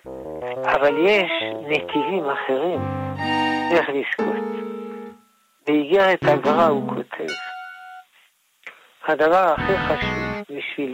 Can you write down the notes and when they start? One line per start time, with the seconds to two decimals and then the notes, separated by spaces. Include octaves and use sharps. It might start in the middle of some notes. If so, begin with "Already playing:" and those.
0.05 C2
0.25 D#2
0.42 B2
0.56 C3
0.89 A#4
1.14 E4
1.29 E4
1.41 A2
1.70 F2
1.93 A4
2.12 G3
2.30 G#4
2.74 G2 D3 C4
3.19 B3 D#4 G5 A#5
4.18 G#3 A#3 A4 G#5
6.22 C#3 E3 F#4
6.44 C3 G#3 A3 B3
7.28 F#5 F6
9.58 E1 D2 D#3 B3 D#4 A4
10.02 B1 G#3 D4 F#4 A4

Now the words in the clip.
אבל יש נתיבים אחרים איך לזכות. באיגרת הגר"א הוא כותב, הדבר הכי חשוב בשביל